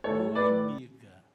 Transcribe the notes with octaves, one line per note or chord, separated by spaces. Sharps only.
A2 A4 C#5
A2 B4 D5